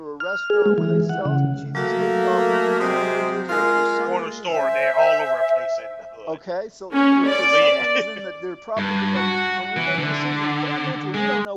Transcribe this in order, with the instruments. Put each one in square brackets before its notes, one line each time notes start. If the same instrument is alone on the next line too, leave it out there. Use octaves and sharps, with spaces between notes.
[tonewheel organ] F6
G#4
G#3
E3
F#5
C#3
[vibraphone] F#3 F#4 [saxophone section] A3 A#3
[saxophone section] C3 G#3 C4
[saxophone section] G#3 F4 [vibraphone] A#4
[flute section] C5 E5 G#5 E6
[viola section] C#4
D5
[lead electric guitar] G2
F#4
E3
D3
G#3